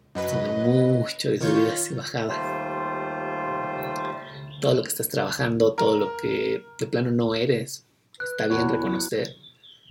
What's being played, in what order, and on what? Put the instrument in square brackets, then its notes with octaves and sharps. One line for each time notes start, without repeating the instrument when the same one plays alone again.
[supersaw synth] F#2 F#3 B4 [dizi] D#5
[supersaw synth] D#3 C#5 G6 [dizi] F4
[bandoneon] D#2 G3 A3 F4 C5
[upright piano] A#4
[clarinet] B4 [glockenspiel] F#6
[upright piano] E2 F#4 C#5 [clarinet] E4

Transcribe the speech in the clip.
sino mucho de subidas y bajadas. Todo lo que estás trabajando, todo lo que de plano no eres, está bien reconocer,